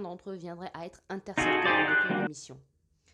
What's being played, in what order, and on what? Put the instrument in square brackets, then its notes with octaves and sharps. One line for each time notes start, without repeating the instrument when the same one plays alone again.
[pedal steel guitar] D#4 F4 F#4 G#4 A4
D#4 G4 G#4 C5 D5
F#6
G3 A#3 D4 F#4